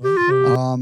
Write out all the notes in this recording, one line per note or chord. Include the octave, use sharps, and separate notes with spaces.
G4
F4
G4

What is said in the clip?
Ja, also.